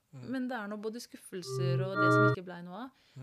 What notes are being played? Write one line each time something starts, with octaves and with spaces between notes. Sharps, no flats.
C3 G4
B2 D#4 G#4 D#5 D6 F6